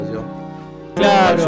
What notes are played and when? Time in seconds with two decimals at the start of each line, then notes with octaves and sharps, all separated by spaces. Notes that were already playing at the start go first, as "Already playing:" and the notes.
Already playing: D#3 F#3 C#4 F#4
0.97 F3 G#3 C#4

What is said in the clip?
decía. Va al Claro.